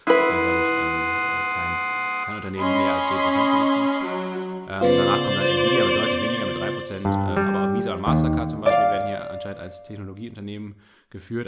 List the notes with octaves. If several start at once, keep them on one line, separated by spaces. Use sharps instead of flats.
E4 B4 F#5 C6 D#6
C#4 D#5 B5 C6
F#3
C#3 B3 F4 C5 D5
G2
G3
D#2
D5 F5